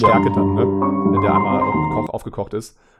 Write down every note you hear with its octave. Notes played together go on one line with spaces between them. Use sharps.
C6
G2 A#5
G2
G3
C#4 C#6
G2
C6
G2 A#5
C6
C4 A#5
C6
D#2 A#5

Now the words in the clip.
Stärke dann. Ne? wenn der einmal auch gekocht, aufgekocht ist.